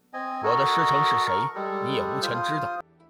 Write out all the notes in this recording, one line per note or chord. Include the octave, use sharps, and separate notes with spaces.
C4 D#5 G#5
F#4 A4 A#4 D#5
A#4 C#6
G3 G#3 A4
F4 C5 D#6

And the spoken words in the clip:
我的师承是谁？你也无权知道。